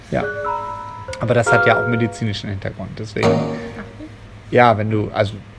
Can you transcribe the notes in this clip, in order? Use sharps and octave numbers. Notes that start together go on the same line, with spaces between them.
G#4 D5 F#6
A#5 B5 E6
C5
F#4 G#4 B4 F5 A#5 F6
D#3 F#3 A#3 C#4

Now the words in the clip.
Ja. Aber das hat ja auch medizinischen Hintergrund. Deswegen, ja, wenn du, also